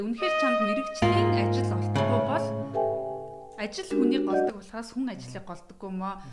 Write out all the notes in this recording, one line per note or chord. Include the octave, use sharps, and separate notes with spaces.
D#5
G#2 A#3 F4 A#4
A2 C#3
G4 A4 B4 E5 G5 G#5
G#3 C#4 D4 F#4 G4 A#4
F#4 D5 D#5 F#5 G6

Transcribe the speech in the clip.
Үнэхээр чамд мэрэгжлийн ажил олдохгүй бол ажил хүнийг голдог болохоос хүн ажлыг голдоггүй мó